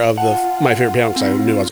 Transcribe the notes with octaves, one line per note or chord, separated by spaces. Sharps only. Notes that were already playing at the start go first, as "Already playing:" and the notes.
F4 F#5 A5
C4 D#4